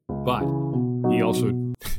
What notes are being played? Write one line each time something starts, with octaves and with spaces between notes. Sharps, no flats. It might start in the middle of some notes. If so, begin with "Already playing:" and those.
C#2
C#3 E3
B2
F#3 B3 D#4 F#4
B2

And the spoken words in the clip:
but He also